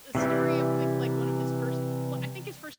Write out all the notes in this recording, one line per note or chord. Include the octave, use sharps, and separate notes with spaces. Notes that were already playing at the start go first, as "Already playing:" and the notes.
C3 E3 G3